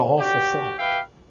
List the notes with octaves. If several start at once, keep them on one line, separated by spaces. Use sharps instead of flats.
F#4 G4
G4 B4 E5 F5 G5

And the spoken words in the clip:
awful thought.